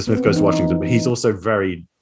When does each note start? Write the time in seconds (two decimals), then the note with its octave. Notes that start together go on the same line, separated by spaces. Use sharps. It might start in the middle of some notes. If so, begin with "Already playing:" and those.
0.07 B3
0.17 C4
0.26 E3
0.36 D#4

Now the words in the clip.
Smith Goes to Washington, but he's also very